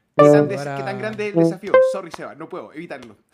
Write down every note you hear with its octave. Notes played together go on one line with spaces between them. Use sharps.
D3 D5
E3
C5